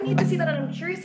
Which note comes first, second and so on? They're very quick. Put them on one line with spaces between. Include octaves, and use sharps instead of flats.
C4 D3 A3 F#3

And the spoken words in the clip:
need to see that. And I'm curious